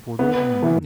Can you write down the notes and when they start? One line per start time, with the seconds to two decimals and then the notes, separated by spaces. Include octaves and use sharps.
0.19 B3
0.62 E3